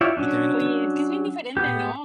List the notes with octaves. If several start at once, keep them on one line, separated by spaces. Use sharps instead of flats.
E4 F4 G4 C#5 D5
F#3 C#4 D4
B3 G4